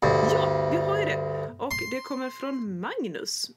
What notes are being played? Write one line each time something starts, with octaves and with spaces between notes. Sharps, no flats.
D2 G2
C6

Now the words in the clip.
Ja, vi har ju det. Och det kommer från Magnus.